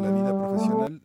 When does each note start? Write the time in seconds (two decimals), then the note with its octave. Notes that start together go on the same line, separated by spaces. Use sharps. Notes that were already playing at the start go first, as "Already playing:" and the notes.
Already playing: G3
0.56 A3